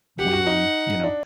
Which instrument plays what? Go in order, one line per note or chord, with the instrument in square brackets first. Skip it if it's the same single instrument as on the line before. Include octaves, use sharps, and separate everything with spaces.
[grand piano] G4 [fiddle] F#5
[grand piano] F#4
D#4
D4